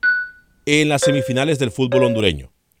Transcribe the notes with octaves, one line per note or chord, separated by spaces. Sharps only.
F#6
C5
C#5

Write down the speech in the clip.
en las semifinales del fútbol hondureño.